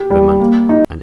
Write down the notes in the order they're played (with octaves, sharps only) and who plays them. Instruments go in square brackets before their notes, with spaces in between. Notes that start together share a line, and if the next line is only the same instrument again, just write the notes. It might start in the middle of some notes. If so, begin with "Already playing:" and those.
Already playing: [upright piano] G4
G3
A#3
D#4